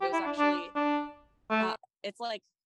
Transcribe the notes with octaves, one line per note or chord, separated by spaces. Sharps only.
G4
E4
D4
D4
D4
A3